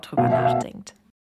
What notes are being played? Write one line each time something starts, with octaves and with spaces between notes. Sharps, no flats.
B2 F5
E5
F5